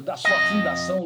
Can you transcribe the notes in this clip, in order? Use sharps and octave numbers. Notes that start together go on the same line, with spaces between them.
F2 D#5